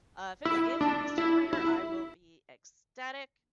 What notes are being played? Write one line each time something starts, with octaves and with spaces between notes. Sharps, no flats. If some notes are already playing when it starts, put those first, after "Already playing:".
E4
D4
E4
E4